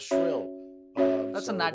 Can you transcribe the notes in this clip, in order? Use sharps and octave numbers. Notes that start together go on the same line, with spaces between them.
C#4 F#4 C#5 E5
C#4 F#4 C#5 E5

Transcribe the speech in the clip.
shrill. Um, That's so a nat